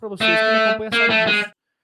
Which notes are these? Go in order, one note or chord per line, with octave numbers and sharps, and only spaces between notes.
A3
A#3
A3
G#3